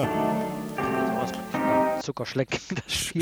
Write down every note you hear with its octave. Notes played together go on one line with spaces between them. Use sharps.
D#3 F#3 A3 D4
F#3 A3 C4 G4
C4 D#4 G4 A#4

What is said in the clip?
Das klingt jetzt auch erstmal nicht nach einem Zuckerschlecken, das Spiel.